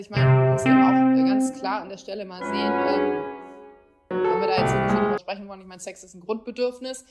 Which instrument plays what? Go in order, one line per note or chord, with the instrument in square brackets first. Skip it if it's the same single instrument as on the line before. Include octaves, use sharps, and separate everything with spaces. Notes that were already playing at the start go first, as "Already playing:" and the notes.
[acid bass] C3
C4
[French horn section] F#2 C#4 [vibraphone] G#3 F4 [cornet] B4
[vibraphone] D4 G#4
[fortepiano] F#3
A4
C2
G#3